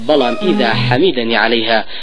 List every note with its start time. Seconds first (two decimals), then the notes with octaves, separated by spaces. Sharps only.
0.21 D#5
0.41 G#3
0.72 B2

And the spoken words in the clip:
بلم إذا حميدني عليها.